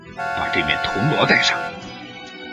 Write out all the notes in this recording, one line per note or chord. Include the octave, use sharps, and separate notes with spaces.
C#5 F5 F#5 A5